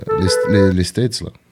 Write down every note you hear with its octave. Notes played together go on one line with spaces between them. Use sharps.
A4
A4
B4
B4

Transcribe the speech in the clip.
les, les, les States, là.